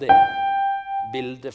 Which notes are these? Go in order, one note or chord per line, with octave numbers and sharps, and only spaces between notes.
G5